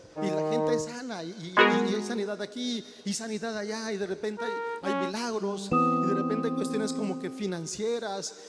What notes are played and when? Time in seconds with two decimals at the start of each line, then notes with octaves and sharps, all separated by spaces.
0.17 D#3
1.57 G#3 B3 F#4 G#4 A#4
4.39 A#4
4.84 C#4
5.38 G3
5.71 E3 B3 C4 D#6 E7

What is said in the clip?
Y la gente es sana, y, hay sanidad aquí, y sanidad allá, y de repente hay, hay milagros, y de repente hay cuestiones como que financieras,